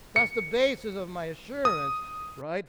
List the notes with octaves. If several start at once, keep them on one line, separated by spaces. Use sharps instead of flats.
C#7
D#6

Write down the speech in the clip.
That's the basis of my assurance, right?